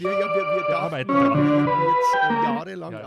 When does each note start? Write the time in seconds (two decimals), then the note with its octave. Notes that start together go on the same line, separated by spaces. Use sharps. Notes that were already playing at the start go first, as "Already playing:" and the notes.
0.05 D5
1.09 C#4
1.34 D3
1.67 B4
2.13 G5
2.30 A#3